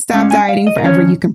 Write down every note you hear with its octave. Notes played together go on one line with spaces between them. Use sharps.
G#2 G#3 C#4 F5
G#5
F5
D#5
A#4
F2 D#3 C#4 C#5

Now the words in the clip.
Stop Dieting Forever, you can